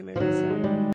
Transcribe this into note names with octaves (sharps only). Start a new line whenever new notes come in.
F3
D#3 F#3
G#3
G3